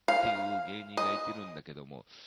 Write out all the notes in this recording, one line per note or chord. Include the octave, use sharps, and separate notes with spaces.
F5
D#5